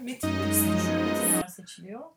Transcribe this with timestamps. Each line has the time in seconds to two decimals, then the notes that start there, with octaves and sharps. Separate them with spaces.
0.23 F#2 D#4 D#5
0.44 G#3
0.67 F3
0.88 B3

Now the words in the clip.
Metinleri seçiyoruz. Metinler seçiliyor.